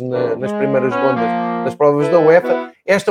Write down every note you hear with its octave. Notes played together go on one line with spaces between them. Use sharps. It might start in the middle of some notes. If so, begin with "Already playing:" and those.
F2 A2 C3 E3 D4 A#4
G#3
B3 C#4
F3 A#3
E4 A4 B4
B3 E4 F#4